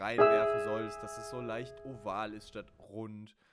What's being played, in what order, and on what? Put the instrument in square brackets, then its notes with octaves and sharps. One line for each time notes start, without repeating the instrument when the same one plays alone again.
[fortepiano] G#4 E5 E6